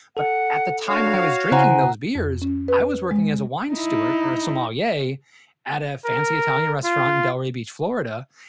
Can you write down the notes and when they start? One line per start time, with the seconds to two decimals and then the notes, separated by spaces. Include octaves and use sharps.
0.17 A4 F#5
0.88 D4 F#4 C#5 F5
1.52 C#3 E4 C5 F#5 G#5 A#5 F#6
2.15 F2
2.42 C#4
2.68 B4
3.11 G#3
3.73 D#4 E4
6.05 A#4
6.84 F4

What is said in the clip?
But at the time I was drinking those beers, I was working as a wine steward or a sommelier at a fancy Italian restaurant in Delray Beach, Florida,